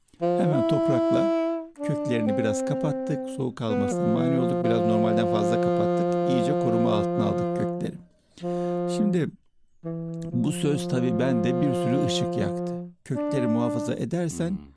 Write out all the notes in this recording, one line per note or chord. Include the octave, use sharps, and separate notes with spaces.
F3
E4
D4
C4
B3
F3
E3
F3
F3
F3
E3
F3
D4